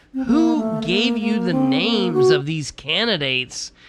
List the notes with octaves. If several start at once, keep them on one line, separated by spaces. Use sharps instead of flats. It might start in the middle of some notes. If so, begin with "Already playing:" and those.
C4
A#3
A3
A3
A#3
A#3
C4
A#3
F#4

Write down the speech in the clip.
who gave you the names of these candidates?